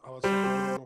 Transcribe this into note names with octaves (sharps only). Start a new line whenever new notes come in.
G3 C5
G3